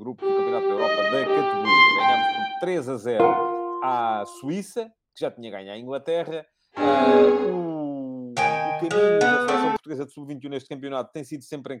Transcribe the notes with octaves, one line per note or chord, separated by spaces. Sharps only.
G4
D#5
G4
C6
G5
F4 A#4 F#5
G2 B3 C4 G#4 C#5
D#3 G5 G#5
G#3
B3
A3 C4 A4 E5